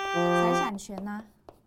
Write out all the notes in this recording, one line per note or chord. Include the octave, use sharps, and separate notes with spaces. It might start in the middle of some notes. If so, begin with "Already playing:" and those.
Already playing: G4
F3